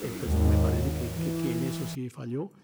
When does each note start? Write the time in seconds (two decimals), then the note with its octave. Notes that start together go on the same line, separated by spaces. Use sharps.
0.22 G#1 D#2 G#2
1.07 E3